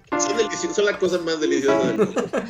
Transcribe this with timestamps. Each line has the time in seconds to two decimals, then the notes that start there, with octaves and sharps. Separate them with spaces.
0.12 D4 F4
1.68 C#4 E4